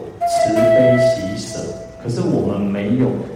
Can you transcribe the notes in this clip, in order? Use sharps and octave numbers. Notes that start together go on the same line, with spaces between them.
F5
F5
E5
E5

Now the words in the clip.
慈悲喜舍，可是我们没有